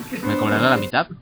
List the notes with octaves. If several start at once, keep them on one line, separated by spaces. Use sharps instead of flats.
B3 D4 C5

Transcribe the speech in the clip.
¿me cobrará la mitad?